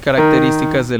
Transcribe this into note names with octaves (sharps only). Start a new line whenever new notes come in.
D#3 A#4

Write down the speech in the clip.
características de